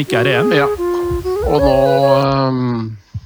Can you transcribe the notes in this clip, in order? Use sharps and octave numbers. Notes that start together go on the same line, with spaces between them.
F#4
G#4
F4
F#4
G#4
B4
A4
C#5
D5
C#5
B4
C#5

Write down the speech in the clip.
ikke er EM? Ja. Og nå um,